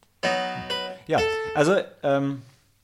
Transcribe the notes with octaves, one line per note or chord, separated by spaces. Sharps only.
F#3 B3 D#4
B4
A4